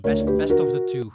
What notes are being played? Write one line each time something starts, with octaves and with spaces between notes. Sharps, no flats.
D2 A#4 C#5
D3
G4 B4
D3
F#4 A#4